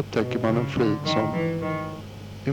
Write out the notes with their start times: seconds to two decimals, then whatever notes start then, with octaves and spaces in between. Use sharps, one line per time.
0.20 B2
0.48 C#3
0.77 D3
1.05 D#3
1.33 E3
1.62 D#3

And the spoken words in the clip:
upptäcker man en frid som är